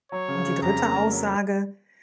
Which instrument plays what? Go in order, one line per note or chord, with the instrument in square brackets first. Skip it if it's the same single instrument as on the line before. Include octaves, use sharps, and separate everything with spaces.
[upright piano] F#3 [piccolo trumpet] C#5
[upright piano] C#3
C#3
[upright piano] F2 [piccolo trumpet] A#5
[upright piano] A#3
A#3
F#3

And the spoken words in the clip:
Und die dritte Aussage,